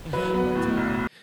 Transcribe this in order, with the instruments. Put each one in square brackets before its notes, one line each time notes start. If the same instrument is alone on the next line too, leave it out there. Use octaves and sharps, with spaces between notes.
[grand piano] F#3 B4
B3
A2
B1